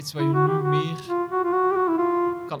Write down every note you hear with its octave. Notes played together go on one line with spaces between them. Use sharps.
E4
F#4
G4
F#4
F4
F#4
F4
F#4
G4
F#4
E4
F4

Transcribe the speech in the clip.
iets wat je nu meer kan